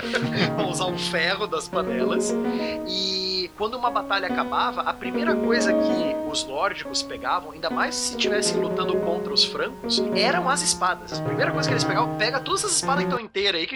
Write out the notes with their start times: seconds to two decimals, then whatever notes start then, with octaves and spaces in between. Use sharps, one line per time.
0.03 A#3
0.14 A#3
0.24 D#3
0.35 C#3
0.45 D#3
0.88 F3
1.73 F#3
1.87 A#3
2.01 G#3
2.16 G#3
2.29 A#3
2.44 B3
2.59 D#4
3.87 C#4
4.29 B3
5.04 B3
5.14 A#3
5.28 G#3
5.43 A#3
5.52 D#4
5.58 C#4
5.68 D#4
5.78 C#4
5.89 B3
6.00 D#4
6.85 C#4
7.70 B3
8.13 A#3
8.24 G#3
8.35 G#3
8.45 F3
8.56 G#3
8.71 F#3
8.84 F#3
8.93 G#3
9.03 F#3
9.84 A#3
9.97 G#3
10.12 F#3
10.27 F3
11.12 D#3
11.25 C#3
11.40 D#3
11.54 D#3
11.68 C#3
11.82 D#3
12.83 F3
12.96 F#3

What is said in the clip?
pra usar o ferro das panelas. E quando uma batalha acabava, a primeira coisa que os nórdicos pegavam, ainda mais se estivessem lutando contra os francos, eram as espadas. A primeira coisa que eles pegavam, pega todas essas espadas que estão inteiras aí que